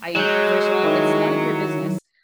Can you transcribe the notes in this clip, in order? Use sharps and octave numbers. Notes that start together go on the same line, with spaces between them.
F#3 G#3 F#6 G6
D#3 E4